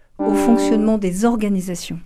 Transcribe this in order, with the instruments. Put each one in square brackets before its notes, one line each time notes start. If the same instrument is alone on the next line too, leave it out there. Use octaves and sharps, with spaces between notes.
[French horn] G3 [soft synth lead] D4